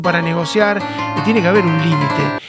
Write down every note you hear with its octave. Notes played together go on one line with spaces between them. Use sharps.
A#3 C#4
C#4
C#4
C#4
A2 D4
A2 F4
G#3 F#4
A2 F#4
F#3 F4
G4
F#3
F#4
F#3 F4
E4
C3 D4
G4